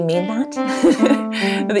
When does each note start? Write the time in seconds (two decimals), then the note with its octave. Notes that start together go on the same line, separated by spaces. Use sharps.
0.14 D4
0.56 C4
0.99 A3
1.41 G3